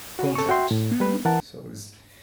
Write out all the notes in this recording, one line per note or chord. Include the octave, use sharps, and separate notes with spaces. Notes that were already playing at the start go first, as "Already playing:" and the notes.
F#4
A4 C#6
F#4 E5 G5 C6
A2
G3 B4
E3 A#4 F#5 A5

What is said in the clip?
contract. Mm-hmm. So it's